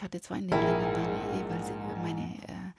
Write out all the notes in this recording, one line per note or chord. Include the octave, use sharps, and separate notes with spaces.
A#1 G#2 E4 G#4 A#4 G5